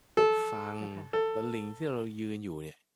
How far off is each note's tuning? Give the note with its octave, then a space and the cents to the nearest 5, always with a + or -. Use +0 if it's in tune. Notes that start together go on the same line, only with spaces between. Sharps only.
A4 -20
A4 +15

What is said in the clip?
ฟังค่ะตะลิ่งที่เรายืนอยู่เนี่ย